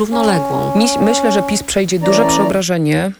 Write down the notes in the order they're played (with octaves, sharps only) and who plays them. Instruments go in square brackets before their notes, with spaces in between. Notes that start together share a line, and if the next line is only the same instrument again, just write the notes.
[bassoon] C#4
[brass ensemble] E3 A3 C#4 [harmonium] D5 A#5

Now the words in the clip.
równoległą. Myślę, że PiS przejdzie duże przeobrażenie.